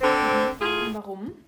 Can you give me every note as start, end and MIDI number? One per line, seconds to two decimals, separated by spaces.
0.01 0.47 50
0.01 0.47 60
0.59 0.86 45
0.59 0.86 65
0.59 0.86 68